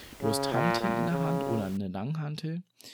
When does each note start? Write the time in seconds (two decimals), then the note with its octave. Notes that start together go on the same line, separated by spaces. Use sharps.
0.21 C#3
0.51 A#2
0.80 A#2
1.11 C#3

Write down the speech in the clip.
Du hast Hanteln in der Hand oder eine Langhantel